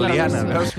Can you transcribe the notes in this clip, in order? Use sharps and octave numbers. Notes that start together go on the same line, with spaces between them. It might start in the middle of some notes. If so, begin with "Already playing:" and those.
Already playing: F2 F4 G4
C#4
G#2 F3 C4
A#3